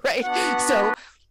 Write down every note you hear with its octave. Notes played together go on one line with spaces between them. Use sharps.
B3 D4 F#4 F#5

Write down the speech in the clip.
right? So